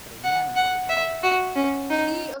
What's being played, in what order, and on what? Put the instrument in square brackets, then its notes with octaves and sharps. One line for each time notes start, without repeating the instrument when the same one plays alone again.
[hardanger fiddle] F#5
F#5
E5
F#4
C#4
D#4